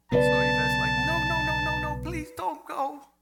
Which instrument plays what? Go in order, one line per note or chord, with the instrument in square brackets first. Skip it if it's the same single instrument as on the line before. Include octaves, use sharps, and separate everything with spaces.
[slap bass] B1 C#3 B3 [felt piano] B4 D5 [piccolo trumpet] A5